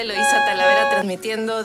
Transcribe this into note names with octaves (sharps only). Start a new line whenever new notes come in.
C#5 G#5
C#5 G#5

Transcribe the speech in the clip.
Eloísa Talavera transmitiendo